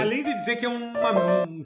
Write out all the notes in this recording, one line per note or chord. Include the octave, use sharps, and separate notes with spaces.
F5
D5
E5
C5
D5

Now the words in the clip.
Além de dizer que é uma.